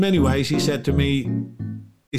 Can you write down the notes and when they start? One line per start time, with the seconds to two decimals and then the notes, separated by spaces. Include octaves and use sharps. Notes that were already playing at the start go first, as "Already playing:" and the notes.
0.17 E2 C#3 F3 A3 D4
0.53 C#3 F#3 A#3 D4 F4
0.88 D#2 D3 F3 A#3
1.25 A#2 F#3 A3 C#4
1.59 G#2 E3 A3 C4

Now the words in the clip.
many ways he said to me he